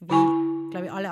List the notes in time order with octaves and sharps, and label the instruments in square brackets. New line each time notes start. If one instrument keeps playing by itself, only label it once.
[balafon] D3 E4 G#5 C#6